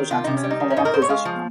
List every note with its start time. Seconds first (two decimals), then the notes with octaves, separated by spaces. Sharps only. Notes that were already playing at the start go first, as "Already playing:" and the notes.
Already playing: D#3
0.10 C3 F4
0.24 C3 D#4
0.37 C#4
0.44 G3
0.51 D#4
0.60 D#3
0.70 C#4
0.77 G#2 D#4
0.85 A#4
0.94 G#2 C5
1.02 C#5
1.09 G#3 F5
1.25 F3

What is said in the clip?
بشن؟ مثلا می‌خوان واقعا پزشک هم